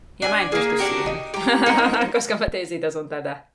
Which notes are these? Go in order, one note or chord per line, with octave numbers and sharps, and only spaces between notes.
D4 G#5
A#3 G#4
D4 F#4 G4 A#4
D#4
G4 A#5
D#4 A#4 C5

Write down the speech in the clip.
Ja mä en pysty siihen, koska mä teen sitä sun tätä.